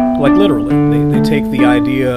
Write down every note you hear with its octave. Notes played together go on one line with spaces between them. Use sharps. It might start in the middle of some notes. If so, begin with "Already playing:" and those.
Already playing: B3 E5 G5
D4
D3
A3
D4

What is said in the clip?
Like literally, they, they take the idea